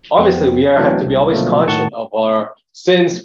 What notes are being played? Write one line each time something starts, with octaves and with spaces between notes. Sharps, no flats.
F2 B3 C4
E3 F#3 A3 B3 C4 D4
C2
B2 D3 F3 F#3 A3 A#3
A2 D#3 F#5 A5 C#6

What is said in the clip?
Obviously, we are, have to be always conscious of our sins.